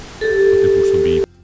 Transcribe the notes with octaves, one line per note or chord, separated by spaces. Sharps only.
G4 A4